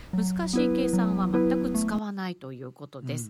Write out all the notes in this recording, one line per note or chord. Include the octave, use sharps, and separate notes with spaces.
F#3
B3 E4 B4
F#3
B3 E4 B4
A3